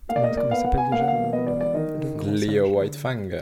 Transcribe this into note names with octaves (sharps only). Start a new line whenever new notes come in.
A#3 F5
D5
D#5
A#3
D5
B3 F5
F#5
B3
G#5
A#3 F5
F#5
B2 F5
B3 D#5
D5
B3
D5
D#3 D#5
D#3
D#3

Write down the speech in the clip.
mince, comment il s'appelle déjà le, Leo singe, euh, Whitefang.